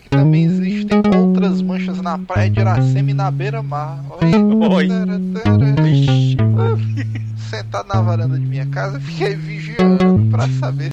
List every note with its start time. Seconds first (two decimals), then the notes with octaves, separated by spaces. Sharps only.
0.12 C#3
0.25 D#3
0.37 E3
0.50 F#3
0.70 G#3
0.91 G#3
1.04 G#3
1.12 F#3
2.36 G#2
2.57 A2
2.77 C3
2.98 C#3
4.22 E3
4.33 A3
4.37 G#3
4.53 A3
4.68 F#3
5.45 G#2
5.61 C#3
5.77 D#3
5.92 C#3
6.08 C3
6.39 A2
7.94 A2
8.25 C3
8.55 C#3
9.08 E3
9.17 D#3
9.79 F#3
10.00 F#3
10.16 G#2
10.21 A2
10.42 C3
10.72 C#3